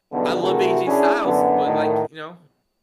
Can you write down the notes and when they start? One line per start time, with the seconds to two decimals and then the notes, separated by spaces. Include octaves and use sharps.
0.12 B1 E2 G2 B2 D3
0.41 C3 A3 E4 F#4 G#4 A#4
0.87 C#4 D4 E4 G#4
1.25 F#2 D3 B3
1.66 A2 D#3